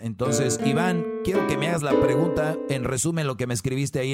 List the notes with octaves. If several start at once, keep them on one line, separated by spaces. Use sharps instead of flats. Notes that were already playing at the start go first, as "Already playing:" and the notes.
A#2 D3
A3 A#3
G#3 C#4 D#4 E4 F#4 G4
C4 D4 D#4 G#4 A4 B4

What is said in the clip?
Entonces, Iván, quiero que me hagas la pregunta en resumen lo que me escribiste ahí